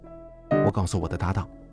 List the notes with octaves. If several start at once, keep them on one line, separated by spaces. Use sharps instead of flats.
D3 G3 D#5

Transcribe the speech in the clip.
我告诉我的搭档，